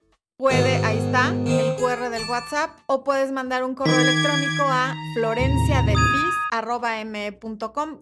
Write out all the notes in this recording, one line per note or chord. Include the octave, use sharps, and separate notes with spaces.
G#2 B2 D#3 D#5 F#5
D#3 C4
G#4
A5 D6
D#3 D6 G#6 B6
A#5
D#2 A2 C3
D#6 G#6 D#7